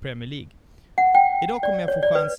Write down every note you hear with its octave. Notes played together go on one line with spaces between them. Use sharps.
F#5
G5
D5
C#5
D5
B4